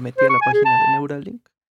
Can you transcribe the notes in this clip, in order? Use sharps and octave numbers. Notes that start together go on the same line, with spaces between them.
C5
C#6
G#5
G#4
A5